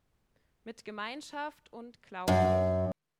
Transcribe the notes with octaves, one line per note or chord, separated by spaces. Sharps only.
F#2